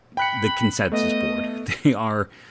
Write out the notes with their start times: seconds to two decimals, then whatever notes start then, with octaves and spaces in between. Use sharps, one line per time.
0.17 G5 B5 F#6 C#7
0.92 A3 B3 D#5